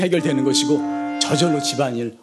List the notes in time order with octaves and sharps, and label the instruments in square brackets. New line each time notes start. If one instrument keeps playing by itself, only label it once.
[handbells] D4
[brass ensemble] C5 F5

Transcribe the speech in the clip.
해결되는 것이고 저절로 집안일,